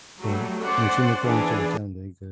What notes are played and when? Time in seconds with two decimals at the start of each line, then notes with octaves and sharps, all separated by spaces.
0.20 F#3 G3 A3
0.62 C#4 C5 D5 F#5
1.22 E3 B3 D4 G#4 D5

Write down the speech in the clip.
的母亲的工作这样的一个